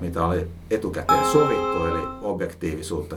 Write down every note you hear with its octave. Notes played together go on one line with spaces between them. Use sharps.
C4 G#4 C5 G#5 E6